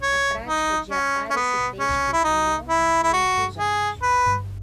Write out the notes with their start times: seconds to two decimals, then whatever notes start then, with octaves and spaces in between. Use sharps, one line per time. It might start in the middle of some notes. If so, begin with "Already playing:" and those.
0.02 C#5
0.47 D#4
0.91 C#4
1.30 C#4
1.36 B3
1.80 C#4
2.13 E4
2.24 D#4
2.69 E4
3.03 E4
3.13 F#4
3.58 G#4
4.03 B4